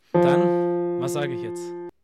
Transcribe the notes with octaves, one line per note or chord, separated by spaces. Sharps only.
F3